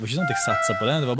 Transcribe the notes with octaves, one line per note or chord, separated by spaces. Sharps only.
F5
G5
F5
E5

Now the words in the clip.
var ikke sånn at jeg satsa på det. Det var